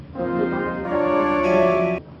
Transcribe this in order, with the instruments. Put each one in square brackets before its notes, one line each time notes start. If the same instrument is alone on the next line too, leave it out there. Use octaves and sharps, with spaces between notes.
[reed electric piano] F3 A#3 C4 [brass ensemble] D#4 F4 C5
[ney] D4 [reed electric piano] F4 A#5 F6 [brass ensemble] C#5 D5
[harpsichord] F3 F#3 G#5 [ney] E5